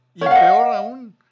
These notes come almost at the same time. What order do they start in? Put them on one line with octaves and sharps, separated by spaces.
C#5 F5 F#5 D#5